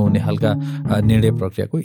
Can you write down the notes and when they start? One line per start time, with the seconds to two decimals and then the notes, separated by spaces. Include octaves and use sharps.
0.05 D3 E3 A3 B3
0.21 A2 D#3
0.41 D3 C#4
0.85 C3 F#3 G3 A3
1.02 A#1 F2 C#3
1.23 A#2 D#3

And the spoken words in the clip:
हुने खालका निर्णय प्रक्रियाको